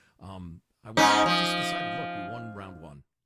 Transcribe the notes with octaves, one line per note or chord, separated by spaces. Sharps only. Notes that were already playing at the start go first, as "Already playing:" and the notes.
G#2 C#4 D#4
F3